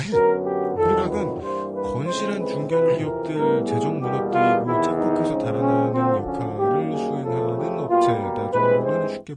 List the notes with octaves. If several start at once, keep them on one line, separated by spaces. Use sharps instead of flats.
F#2 D3 F#3 B3 A#4
G4
F2 C3 D#3 F#3 A4
B4
G2 E3 G3 A#3 C5
B4
F2 C#3 E3 G#3 C4 C5
B4
F2 C3 E3 B4
A#4
A2 E3 G3 B3 A#4
G#4
E2 B2 G3 A#3 G4
F4
E2 C3 D#3 E4
D#4
C#3 F3 G#3 C4
C#4
F#2 D3 F3 C4
C#4
F#2 D#3 G3 A#3 G4
G#4
F2 C#3 F3 A3 A4
G4
B2 G3 A#3 F4
A#4
G2 E3 G#3 C4 B4
C5